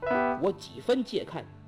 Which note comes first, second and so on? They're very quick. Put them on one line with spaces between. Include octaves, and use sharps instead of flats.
B4 E5 B3 G4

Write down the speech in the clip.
我几番借看，